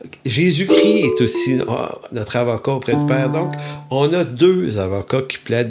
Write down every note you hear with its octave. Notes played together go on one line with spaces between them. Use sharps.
D#4 E4 G4 G#4 B4 D5
F#4 A4
F4
D3